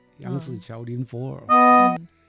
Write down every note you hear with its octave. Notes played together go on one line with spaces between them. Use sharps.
B3 D#5